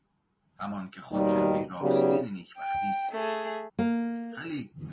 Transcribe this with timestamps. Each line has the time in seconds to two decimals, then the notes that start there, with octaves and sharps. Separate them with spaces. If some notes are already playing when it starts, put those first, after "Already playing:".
1.12 D#2 B2 D#3 G3
1.81 C#3 F#3 B3 D#4 G4 D5
2.58 G5
3.12 A3 G#4
3.79 A#3